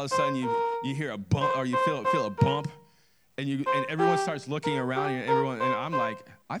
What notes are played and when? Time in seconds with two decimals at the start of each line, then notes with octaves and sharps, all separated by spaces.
0.12 C5
0.44 A#4
1.41 C5
1.73 C5
2.05 C5
2.38 A#4
3.67 C5
4.00 G4
4.64 A#4
4.97 G4
5.28 A#4
5.60 C5
5.93 C5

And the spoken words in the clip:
of a sudden you, you hear a bump or you feel, feel a bump and, you, and everyone starts looking around and everyone, and I'm like, I